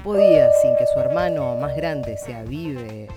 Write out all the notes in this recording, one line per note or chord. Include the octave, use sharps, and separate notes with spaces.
D5 D#5